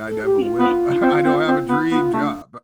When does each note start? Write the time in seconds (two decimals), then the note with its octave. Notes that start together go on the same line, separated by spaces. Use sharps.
0.09 A4
0.24 G4
0.42 F4
0.59 B3
1.03 C4
1.25 C4
1.47 C4
1.69 B3
1.91 B3 F4
2.13 A3 D4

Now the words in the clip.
I never will. I don't have a dream job.